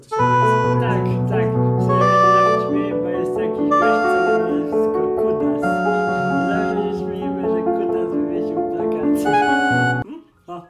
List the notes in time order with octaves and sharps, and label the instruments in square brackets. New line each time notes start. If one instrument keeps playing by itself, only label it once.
[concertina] A4
[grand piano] B2 [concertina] B4
[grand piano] A3
B2
F#3
B2
A3
B2
F#3
[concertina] C#5
[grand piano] B4 [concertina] D5
[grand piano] F#4
A3
D4
B4
F#4
A3
D4
[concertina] D5
[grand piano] A3 [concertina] F5
[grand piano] F#4
A3
D4
A3
F#4
A3
D4
[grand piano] F#3 [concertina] F5
[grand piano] G#4
F#3
C#4
F#3
G#4
F#3
C#4
A3
F4
A3
D4
A3
F4
A3
D4
[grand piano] G#4 [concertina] F#5
[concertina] G#5
F#5
[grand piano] C#4
B2